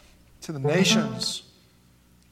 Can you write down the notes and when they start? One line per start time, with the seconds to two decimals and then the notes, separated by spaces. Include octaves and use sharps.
0.64 D3
0.77 F3
0.90 A3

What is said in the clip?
to the nations